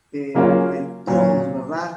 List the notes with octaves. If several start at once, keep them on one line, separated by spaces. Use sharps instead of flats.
C#3 F#3 A#3 C#4 F4
A#2 F#3 C#4